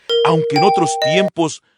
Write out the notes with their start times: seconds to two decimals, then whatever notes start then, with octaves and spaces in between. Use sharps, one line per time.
0.09 A#4
0.56 G5
1.02 D#5